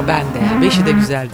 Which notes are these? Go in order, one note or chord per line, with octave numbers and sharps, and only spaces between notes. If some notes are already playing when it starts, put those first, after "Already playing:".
Already playing: D#2 C#3 G#3 D#4
G#3
A3
C4
F#3
G#3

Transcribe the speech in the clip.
o bende ya. Beşi de güzeldi.